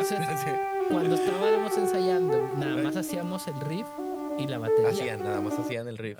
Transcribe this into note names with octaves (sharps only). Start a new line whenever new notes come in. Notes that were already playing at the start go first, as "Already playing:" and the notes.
Already playing: G4
F#4
D#4
F#4
G4
A4
G4
F#4
A4
G4
F#4
D#4
D4
F#4
D4
D4
A4
G4
F#4
D#4
D4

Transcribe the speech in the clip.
Entonces, Sí. Cuando estábamos ensayando, güey, nada más hacíamos el riff y la batería. hacían, nada más hacían el riff.